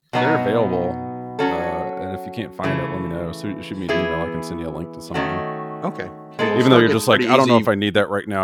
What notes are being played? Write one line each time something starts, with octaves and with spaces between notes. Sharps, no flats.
B2 F#3 B3 D#4 F#4
F#3 C#4 F#4 A4
C#3 E3 A3
E3 B3 E4 G#4
D#3 A3 C#4 F#4
G#3 B3 D#4 A4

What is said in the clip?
they're available, uh, and if you can't find it, let me know. So shoot me an email. I can send you a link to some of them. okay. You know, Even though you're just like, pretty I don't know easy. if I need that right now.